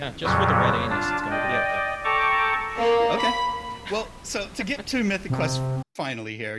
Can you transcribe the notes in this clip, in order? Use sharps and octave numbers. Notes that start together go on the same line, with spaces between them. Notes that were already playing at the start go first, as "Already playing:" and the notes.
F2 A#2 C#3 F#3 G3
D4 F4 A5
D5 D#5 G5
A4 G5 A5 A#5 C#6 D6
A#3
B5
C3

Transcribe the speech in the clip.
Yeah, just for the red anus, it's got to be yeah. worth it. Yeah. Okay. Well, so to get to Mythic Quest finally here.